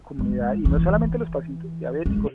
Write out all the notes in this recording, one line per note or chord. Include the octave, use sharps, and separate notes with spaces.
G#3
E3
G#3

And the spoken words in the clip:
comunidad, y no solamente los pacientes diabéticos,